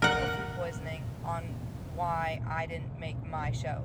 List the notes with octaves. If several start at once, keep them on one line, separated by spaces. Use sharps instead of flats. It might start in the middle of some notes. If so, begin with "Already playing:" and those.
A#4 F#5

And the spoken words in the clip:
or food poisoning on why I didn't make my show.